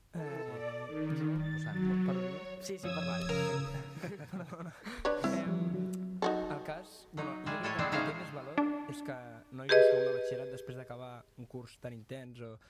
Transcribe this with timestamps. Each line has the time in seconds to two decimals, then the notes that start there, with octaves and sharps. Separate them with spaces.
0.15 A4
0.52 D5
0.87 D#3
1.37 A6
1.69 F#3
2.02 C#5
2.83 F#2 F3 C#5 D#6 E6 G#6
3.29 C#3 A#4
5.05 D4 B4 C#5
5.24 G3 C4 E4
5.46 F3 G3
5.74 F#3
6.22 D#4 F#4 A4
7.17 F#3 D#4
7.46 G3 G#3 G#4 E5
7.63 A2 E4 A4 C#5 G#5 A5
7.79 D3 G#3 B3 C4 D4
7.92 C3 C#4 D#4 G#4 C5 F5
8.58 D4
9.69 G4 G#4 B4 D#5